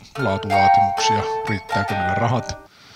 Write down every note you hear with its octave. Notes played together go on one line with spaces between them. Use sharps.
A3 F6
F5 G5 A#5 C#6
A3 A4 A5
C#6
A#4 F5 A5
D4 D#4 G4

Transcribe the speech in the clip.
laatuvaatimuksia, riittääkö meillä rahat.